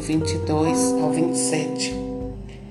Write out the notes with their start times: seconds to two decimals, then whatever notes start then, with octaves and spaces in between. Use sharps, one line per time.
0.18 F#2 A#4
0.65 C4 B4 F#5 B5